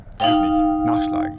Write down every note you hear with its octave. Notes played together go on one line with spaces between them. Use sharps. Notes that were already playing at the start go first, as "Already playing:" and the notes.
D#4 F5 G5